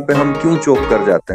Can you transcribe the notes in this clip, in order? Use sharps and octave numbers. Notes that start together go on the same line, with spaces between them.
D#3 G#3 C#4 C5
A#4
A#4
D#3 G#3 C#4 G#4
A#4
G#4